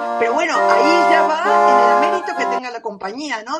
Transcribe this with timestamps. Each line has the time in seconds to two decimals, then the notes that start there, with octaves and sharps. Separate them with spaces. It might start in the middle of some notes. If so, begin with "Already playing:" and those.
Already playing: A#3 D4 F4
0.54 G3 D4 F4 D#5
0.69 F5
0.83 F5
1.44 G#3 D4 F4
1.90 G#5
2.01 G5
2.12 G5
2.23 G#5
2.34 G3 C4 F4